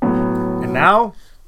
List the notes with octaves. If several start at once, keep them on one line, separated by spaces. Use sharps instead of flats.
A2 F#3 B3